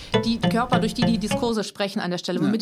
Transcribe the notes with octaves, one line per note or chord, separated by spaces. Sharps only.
A3 B4
F3
F3
F3
C#4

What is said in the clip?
die Körper, durch die die Diskurse sprechen an der Stelle, womit ja.